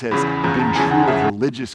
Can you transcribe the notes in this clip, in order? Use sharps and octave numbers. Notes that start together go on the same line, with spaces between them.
E2 C#3 F3 B5
E2 C#3 F3 A#5
A5
E2 C#3 F3 G#5
F#5
C#3 F3 E5